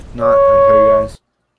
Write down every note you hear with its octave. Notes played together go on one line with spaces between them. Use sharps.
C#5